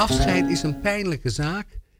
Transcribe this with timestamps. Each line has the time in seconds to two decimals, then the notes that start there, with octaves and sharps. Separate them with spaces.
0.09 C3
0.19 C#3
0.28 C#4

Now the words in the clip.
Afscheid is een pijnlijke zaak.